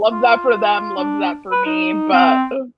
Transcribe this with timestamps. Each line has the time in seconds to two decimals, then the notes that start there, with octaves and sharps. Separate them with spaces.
0.11 F4
0.97 D4
1.51 B4
1.66 D#4
2.12 C4